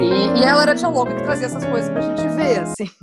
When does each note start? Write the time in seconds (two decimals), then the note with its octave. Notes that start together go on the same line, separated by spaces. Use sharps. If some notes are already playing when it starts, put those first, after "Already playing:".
Already playing: C#4 A#4
0.11 C4 C5
0.16 F3
0.27 D4 D5
0.39 A#3
0.44 E4 E5
0.61 B3
0.83 B2
1.06 G#3 C5
1.17 C#5
1.28 C3 D4 D5
1.52 E3
1.62 C#4 C#5
1.74 G#3
1.96 C#4 D#4 D#5
2.18 E3 D#4 D#5
2.41 G#3 F4 F5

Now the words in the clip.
E, e ela era a tia louca que trazia essas coisas pra gente ver, assim.